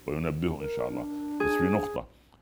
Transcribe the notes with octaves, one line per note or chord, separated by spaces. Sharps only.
A#4
D4
G#4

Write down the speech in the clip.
وينبهه إن شاء الله. بس في نقطة